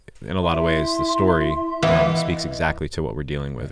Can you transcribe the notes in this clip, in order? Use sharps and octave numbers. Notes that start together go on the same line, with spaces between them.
E4 E5 C6
E3 B3 E4 D#5